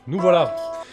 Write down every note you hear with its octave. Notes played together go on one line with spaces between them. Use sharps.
E4 C#5